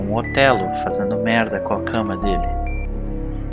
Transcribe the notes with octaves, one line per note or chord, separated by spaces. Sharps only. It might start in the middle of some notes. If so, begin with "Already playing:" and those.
B6
F#5
D5
B4
D5
G6
C#5
E4
C#6
F5
D7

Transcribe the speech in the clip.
um Otelo fazendo merda com a cama dele.